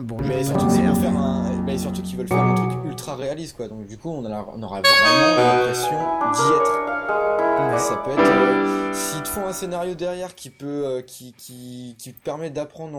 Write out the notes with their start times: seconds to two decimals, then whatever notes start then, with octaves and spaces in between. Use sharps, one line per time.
0.19 C#3
0.55 A#1 F2 F#3 G3 D5
2.31 B2 F#3 G#4 D6 C#7
4.84 C#5
5.05 D#4
5.37 B2
5.83 G#5
6.00 E4
6.21 D4
6.39 A#4
6.60 C#5
6.87 F5
7.08 G#3
7.39 E4
7.56 F#5
7.73 D5
8.17 G3 B3 D4 E4